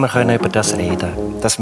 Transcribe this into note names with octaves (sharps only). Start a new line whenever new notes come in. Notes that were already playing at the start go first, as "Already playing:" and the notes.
F#2 D#3
F#3 A#3 C#4 F4
G#2 D#3
F#3 A#3 C#4 F4
C2 G#2